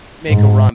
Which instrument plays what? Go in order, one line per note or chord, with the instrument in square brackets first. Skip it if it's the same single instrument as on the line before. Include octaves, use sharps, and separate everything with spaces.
[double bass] G#2